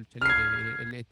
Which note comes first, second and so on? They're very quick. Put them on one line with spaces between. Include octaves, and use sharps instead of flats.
F6 C7 G#6